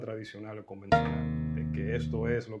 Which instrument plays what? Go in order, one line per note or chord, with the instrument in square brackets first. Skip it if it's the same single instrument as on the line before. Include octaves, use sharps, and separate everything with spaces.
[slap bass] D#2 C3 [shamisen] A#4 D5 F5